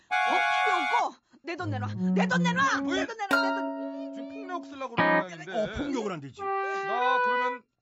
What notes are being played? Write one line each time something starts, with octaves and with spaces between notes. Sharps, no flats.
F5 F#5 G#5 C#6 D6
G#2
F#3
F3
C#4
C#4 E5 A#5 F6
F3 C#4 D#4 B5 D6
G4
B4